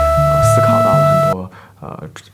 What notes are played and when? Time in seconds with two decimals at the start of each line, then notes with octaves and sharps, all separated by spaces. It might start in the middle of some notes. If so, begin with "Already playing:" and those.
Already playing: D2 E5
0.17 D3
0.43 A2
0.68 A#3
0.93 D3